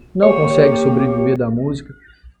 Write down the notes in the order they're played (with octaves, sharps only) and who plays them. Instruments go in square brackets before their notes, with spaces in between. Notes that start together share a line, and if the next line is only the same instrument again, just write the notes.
[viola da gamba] A#3 [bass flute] G4 [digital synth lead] C#5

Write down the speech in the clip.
não conseguem sobreviver da música.